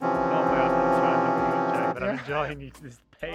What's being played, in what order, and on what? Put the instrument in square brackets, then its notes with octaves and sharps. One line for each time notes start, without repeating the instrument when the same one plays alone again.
[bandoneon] C3 E3 F3 C4 C#4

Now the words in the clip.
Normally, I'd, I'd, try and hurry you up, Jerry, but yeah. I'm enjoying you, this pain.